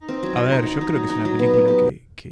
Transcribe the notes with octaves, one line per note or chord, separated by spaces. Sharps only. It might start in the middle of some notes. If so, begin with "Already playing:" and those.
Already playing: D#4
C4
F#3
F#3
D#4
D#4
D#4
F#3
D#4
F#3
B3
B3
G4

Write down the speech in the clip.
a ver, yo creo que es una película que,